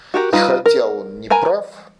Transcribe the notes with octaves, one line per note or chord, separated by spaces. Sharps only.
F#4 G4 A#4
G3 D#4 F4 B4
A#4
A#4 B4 G#5 A#5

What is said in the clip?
и хотя он не прав,